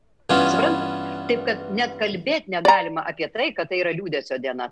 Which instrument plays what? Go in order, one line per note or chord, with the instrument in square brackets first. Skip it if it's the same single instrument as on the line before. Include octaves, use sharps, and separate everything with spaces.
[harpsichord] G2 E3 B3 C#4 F4
[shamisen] D5 A#5